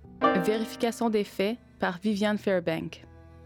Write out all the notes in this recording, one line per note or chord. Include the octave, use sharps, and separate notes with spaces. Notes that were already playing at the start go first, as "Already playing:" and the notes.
C4 D#4 A#4 C5 D5 G5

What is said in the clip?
Vérification des faits par Viviane Fairbank.